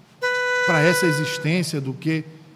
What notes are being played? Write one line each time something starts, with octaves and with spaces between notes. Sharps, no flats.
B4